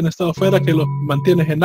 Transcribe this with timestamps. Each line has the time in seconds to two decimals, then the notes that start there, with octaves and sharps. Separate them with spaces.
0.37 C#3 F#3 F#4 A4 B5 C#7